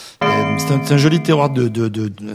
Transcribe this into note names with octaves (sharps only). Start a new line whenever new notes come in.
D#3 A3 C4 E5 C7 D7